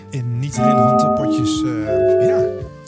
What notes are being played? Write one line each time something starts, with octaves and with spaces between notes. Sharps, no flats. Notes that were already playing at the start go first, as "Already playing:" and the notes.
A3 B3 G4 D#5 F#5 D#6
D#4
F#4 G#4 C5 E5